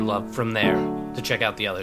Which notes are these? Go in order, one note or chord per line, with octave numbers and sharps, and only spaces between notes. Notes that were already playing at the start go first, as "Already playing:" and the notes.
Already playing: A2 F#3 A3
D3 F#3 A3